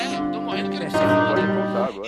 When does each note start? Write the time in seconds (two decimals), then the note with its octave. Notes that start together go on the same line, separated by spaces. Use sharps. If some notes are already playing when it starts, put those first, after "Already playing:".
Already playing: G3 C4 D4 F4
0.11 D3
0.52 G3
0.94 A#2 D#4
1.01 D4
1.09 D#4
1.36 G3